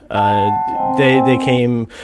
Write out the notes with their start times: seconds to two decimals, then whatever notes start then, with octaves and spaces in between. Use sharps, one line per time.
0.15 F#5 A5
0.74 C4 D#5 G5 G#5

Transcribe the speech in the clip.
Uh, they they came